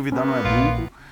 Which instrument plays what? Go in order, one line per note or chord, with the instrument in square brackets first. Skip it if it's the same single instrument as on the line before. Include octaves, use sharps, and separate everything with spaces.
[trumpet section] A#3 B3 [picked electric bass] C#4
[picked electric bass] A#1 A#2 [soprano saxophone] F4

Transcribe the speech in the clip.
O Vidal não é burro.